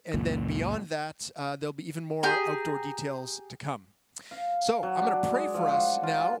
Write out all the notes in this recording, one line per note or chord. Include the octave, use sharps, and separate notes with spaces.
C#2 F#2 A#2
G4 G#4 A#5
F5
F#3
D4
G#3
F3
F#4
F4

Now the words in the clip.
And then beyond that, uh, there'll be even more outdoor details to come. So I'm going to pray for us now.